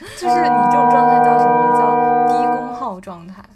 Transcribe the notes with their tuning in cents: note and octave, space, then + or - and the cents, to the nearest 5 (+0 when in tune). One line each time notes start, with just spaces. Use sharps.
D#3 -10 B3 -30 G5 +0